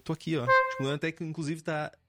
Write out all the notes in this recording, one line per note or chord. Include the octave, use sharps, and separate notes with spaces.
C5